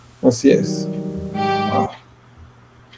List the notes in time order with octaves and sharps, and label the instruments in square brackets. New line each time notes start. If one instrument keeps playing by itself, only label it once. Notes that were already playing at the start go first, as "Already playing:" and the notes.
[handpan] D#3 F#3 G3
[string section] G#2 G4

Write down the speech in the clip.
así es. Wow.